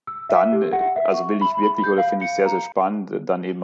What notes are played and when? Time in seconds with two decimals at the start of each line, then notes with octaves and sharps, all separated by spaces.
0.07 E6
0.29 E5
0.52 G4
0.73 F#5
0.96 E5
1.14 C#6
1.41 B5
1.63 B5
1.84 G6
1.98 F5
2.21 C#7
2.46 A#5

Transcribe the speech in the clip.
dann, äh, also will ich wirklich oder finde ich sehr, sehr spannend, äh, dann eben